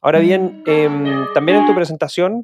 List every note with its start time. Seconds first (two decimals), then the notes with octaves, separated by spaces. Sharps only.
0.16 G3 D#4
0.67 A#3 C4 A4
1.05 G#4 D5 D#5
1.47 G#3 D4 F#4 G#4 G#5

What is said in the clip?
Ahora bien, em, también en tu presentación